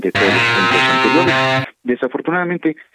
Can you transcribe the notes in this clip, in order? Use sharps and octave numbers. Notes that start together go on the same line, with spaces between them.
G2
G#2
A#2
C3
C3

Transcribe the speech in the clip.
de todos los puntos anteriores. Desafortunadamente,